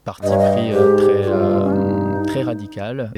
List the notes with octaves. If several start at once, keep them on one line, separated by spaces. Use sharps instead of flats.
G2 D#5
C#5
D#5
G#2 G4
G2 F4 G4
C#4
D#4